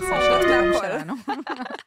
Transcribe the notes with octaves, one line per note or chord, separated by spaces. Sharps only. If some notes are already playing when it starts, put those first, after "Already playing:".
Already playing: F#4
D5
F4 D#5